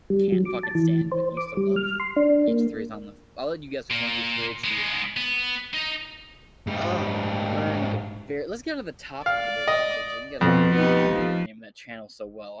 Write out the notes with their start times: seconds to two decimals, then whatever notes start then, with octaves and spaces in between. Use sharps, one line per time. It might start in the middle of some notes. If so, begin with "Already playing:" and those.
0.10 G3
0.32 F#3
0.45 D6
0.63 A5
0.75 E3
1.12 C5
1.37 D6
1.57 G3
1.76 F6
2.00 C6
2.17 D4
2.48 A#3
3.90 A#2 A#3
4.64 G#3 B3
5.16 B3
5.74 D#4 D#5
6.67 G#2 G3
9.26 D5 F5
9.68 D#5
10.41 F2 B2
10.74 B3 D#4 G4
11.12 F3